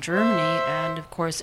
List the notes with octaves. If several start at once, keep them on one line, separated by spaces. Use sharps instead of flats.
C5 E5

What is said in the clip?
Germany and, of course,